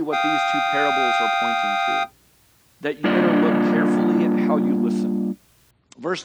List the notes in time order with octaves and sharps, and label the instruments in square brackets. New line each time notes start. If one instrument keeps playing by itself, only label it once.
[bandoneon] F5 G5 D#6
[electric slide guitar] G3 A#3 D4 F4 D5 D#5